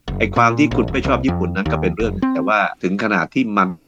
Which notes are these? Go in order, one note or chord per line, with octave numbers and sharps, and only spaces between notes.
F#1
A#2
A#1
D#1
C2
F2
D#2
F1
C4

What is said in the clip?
ไอ้ความที่คุณไม่ชอบญี่ปุ่นนั้นก็เป็นเรื่องนึงแต่ว่าถึงขนาดที่มัน